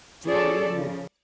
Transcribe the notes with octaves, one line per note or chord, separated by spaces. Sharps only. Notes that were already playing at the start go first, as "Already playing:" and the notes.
C#4 G#4 A4 C#5 D5
C#3 F3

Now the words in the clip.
Fue horrible.